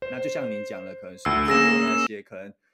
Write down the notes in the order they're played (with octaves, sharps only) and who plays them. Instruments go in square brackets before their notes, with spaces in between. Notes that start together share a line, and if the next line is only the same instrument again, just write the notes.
[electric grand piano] C5
[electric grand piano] D2 C7 [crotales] E6
[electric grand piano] A#3 C#4 G#4 [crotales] E6 A#6 E7
[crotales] E7